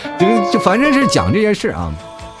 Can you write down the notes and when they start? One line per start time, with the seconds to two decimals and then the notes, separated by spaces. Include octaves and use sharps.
0.05 D4
0.20 F4
0.36 C#5
0.53 C#5
0.69 C#5
0.85 C#5
1.02 C#5
1.17 C#5